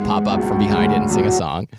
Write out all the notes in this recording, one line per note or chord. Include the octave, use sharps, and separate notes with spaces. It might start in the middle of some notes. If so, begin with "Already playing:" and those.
Already playing: G#2 G#3 B3
C#2 B2 G#3 B3 F#4
D2 C#3 G#3 B3
E2 B2 F#3 B3 F#4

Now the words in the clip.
pop up from behind it and sing a song.